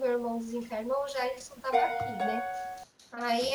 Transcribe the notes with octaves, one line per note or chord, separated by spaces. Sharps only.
A#4 F5 F#5
C#5 F#5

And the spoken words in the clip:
meu irmão desencarnou, o Jairson estava aqui, né? Aí